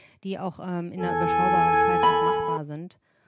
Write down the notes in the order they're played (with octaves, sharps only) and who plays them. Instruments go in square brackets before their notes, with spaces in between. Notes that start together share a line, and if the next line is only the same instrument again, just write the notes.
[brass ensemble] E2 G#5 [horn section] A4
[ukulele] B5